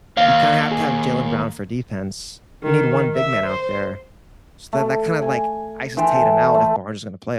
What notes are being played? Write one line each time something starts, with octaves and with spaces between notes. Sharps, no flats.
D#2 F5
G#4
D#3
E5
C5
A3
G#5
E3 C5 G5 A5
A4
A3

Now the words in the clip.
you kind of have to have Jaylen Brown for defense. You need one big man out there. So that, that kind of like ices Tatum out if Barnes is going to play